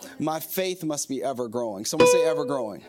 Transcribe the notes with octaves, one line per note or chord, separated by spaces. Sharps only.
B4